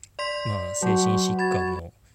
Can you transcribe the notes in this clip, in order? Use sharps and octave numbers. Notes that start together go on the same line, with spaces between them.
D5 C6 B6
F#3 F#4
F#4 B5 G#6 A6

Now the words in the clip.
まあ、精神疾患の